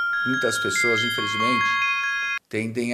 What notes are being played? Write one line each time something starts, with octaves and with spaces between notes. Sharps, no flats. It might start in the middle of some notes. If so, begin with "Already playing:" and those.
Already playing: F6
G#6
G#6
F6
C7
G7
C#6
C#6
G#6
D#7
G#6